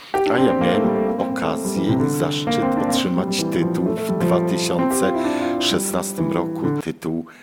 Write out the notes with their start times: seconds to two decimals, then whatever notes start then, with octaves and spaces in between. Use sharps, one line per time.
0.14 G4
0.26 D4
0.38 C4
0.50 C4
0.61 A#3
0.73 A3
0.83 G3
0.96 A3
1.07 A#3
1.18 C4
1.30 C4
1.42 A3
1.65 G3
1.76 E3
1.89 C3
2.00 D3
2.47 A#3
2.62 C4
2.77 D4
2.88 A#3
2.92 C4
3.16 G3
3.28 G3
3.39 E3
3.62 F3
3.86 A3
3.97 A3
4.09 G3
4.20 F3
4.79 C4
4.91 G4
5.02 F4
5.14 E4
5.24 D4
5.41 F4
5.56 E4
5.71 G3
6.18 E3
6.64 D3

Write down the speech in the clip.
A ja miałem okazję i zaszczyt otrzymać tytuł w 2016 roku, tytuł